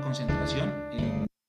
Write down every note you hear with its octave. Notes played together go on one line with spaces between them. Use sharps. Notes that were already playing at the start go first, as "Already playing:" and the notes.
Already playing: D4
D2 C#3 E3 D4
G1 C#3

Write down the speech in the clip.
concentración en